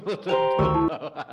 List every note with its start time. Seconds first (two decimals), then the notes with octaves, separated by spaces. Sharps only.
0.29 G4 C5 G5 A#5 C6 F7
0.59 D2 D#3 A3 C#6 E6
0.74 E4 A5